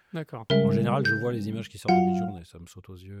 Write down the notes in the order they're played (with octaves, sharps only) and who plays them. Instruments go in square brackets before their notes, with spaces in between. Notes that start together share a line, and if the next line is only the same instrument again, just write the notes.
[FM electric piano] C#3 G3 G#3 [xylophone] A#4 E5
[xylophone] G6
[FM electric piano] F#3 F4 F5 [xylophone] F#5